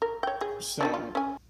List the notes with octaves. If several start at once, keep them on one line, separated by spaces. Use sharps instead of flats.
A#4
C#5 G5
G#4
D#3 C#4 D4
F4
C#4 G#5